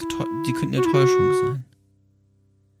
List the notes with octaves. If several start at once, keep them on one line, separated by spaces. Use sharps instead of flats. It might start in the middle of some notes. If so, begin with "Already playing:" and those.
E4
F#4
E4
F#4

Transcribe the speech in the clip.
die könnten ja Täuschung sein.